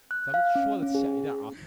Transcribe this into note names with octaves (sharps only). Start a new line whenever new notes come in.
F#6
F5
C#4
C#4
G#4